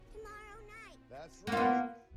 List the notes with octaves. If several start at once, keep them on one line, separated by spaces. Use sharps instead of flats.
A#3 B3 F4